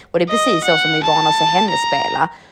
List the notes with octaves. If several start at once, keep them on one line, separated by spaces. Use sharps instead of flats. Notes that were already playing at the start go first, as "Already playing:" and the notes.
D#5
F#5
A5
A#5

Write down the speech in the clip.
Och det är precis så som vi är vana att se henne spela.